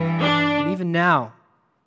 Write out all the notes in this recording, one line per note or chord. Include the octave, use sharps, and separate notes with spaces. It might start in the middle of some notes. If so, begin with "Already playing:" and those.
Already playing: G2 E3
D4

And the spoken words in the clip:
And even now,